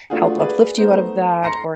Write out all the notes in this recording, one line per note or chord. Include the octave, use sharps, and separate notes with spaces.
G#3 A3 D4 F4 F#4 G#4
G#4 B4 D5
A3 B3 D#4 C5
A#5 C6 A#6 C7 C#7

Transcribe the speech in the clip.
help uplift you out of that or